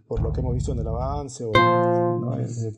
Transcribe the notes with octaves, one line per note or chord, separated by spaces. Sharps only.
G#1 D2
A#2 F3 C5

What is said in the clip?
por lo que hemos visto en el avance o en, el,